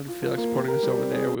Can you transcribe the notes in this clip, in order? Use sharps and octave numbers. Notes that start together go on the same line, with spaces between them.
F4
F3
A#3
G4
A#4
G3
C4
G#4